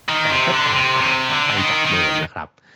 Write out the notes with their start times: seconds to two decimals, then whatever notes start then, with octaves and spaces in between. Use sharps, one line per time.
0.09 D#3
0.30 C3
0.51 D3
0.72 C3
1.01 C3
1.29 D3
1.58 D#3
1.86 D#3